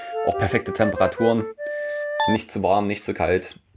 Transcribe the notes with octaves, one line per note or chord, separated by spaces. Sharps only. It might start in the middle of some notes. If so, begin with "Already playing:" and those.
Already playing: F5
A4
G4
G4
G4
D5
C5
B4
A4
D5
A5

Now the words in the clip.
Auch perfekte Temperaturen. Nicht zu warm, nicht zu kalt.